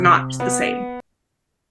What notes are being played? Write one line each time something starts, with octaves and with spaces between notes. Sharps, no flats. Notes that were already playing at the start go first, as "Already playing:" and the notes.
Already playing: C3
B3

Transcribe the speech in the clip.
not the same.